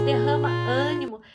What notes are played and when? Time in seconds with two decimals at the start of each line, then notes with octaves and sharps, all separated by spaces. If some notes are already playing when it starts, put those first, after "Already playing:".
Already playing: A#2 G#4
0.45 F4